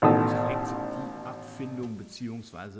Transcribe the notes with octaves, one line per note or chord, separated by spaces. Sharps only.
A1 B2 D#3 A4 D#6 E6